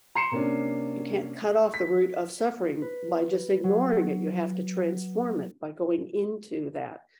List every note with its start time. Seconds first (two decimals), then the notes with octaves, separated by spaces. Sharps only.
0.15 A#5 C6 C7 C#7 E7
0.32 C3 A#3 C#4 D4
1.74 B6
2.82 B4
3.64 F#3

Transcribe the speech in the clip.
you can't cut off the root of suffering by just ignoring it. You have to transform it by going into that.